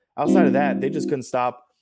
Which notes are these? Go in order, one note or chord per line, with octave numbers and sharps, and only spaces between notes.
G3 C4 D#4 F4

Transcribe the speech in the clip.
outside of that, they just couldn't stop